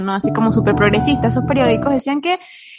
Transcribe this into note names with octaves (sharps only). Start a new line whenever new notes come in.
D3 E5
E1
D2
E1 F#5
E1
D2
D5
B1 E5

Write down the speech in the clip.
¿no? Así como súper progresistas. Esos periódicos decían que